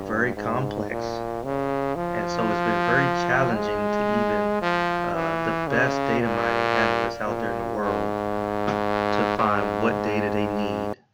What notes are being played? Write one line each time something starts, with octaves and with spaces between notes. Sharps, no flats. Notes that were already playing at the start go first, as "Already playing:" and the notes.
Already playing: G2
G#2
A#2
C#3
F3
G#3
F3
E3
C#3
A#2
A#2
G#2
G#2